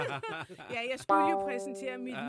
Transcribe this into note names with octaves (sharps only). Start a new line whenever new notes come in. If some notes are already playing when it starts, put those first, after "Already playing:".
G3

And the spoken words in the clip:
ja, jeg skulle jo præsentere mit